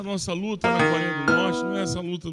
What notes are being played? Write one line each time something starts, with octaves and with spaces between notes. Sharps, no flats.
A#3
D#3
B3 E4 F6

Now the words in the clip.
a nossa luta na Coreia do Norte, não é essa luta